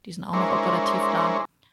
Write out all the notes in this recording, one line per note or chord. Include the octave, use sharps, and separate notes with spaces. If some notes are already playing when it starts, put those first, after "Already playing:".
G#3 D4 E4 A#4 C5 C#5